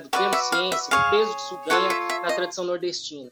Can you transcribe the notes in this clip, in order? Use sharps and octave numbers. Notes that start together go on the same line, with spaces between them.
F#4 B4 D5 E5
E5
F5
E5
G#4 C#5 F5
F4 A4 C#5 F#5
E5
E5
D#5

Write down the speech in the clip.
do termo ciência, do peso que isso ganha na tradição nordestina.